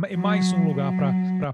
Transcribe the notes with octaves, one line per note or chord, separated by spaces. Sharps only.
F#3
F#3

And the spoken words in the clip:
É, é mais um lugar para